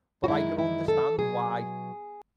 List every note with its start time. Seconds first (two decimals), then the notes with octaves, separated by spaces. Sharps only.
0.24 F#4
0.28 F#2 D#3 G#3 E4
0.59 E4
0.88 A4
1.19 B2 F#3 G#4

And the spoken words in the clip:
but I can understand why